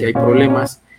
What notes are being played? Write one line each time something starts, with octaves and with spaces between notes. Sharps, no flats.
A#2 C#4
A#2
C#4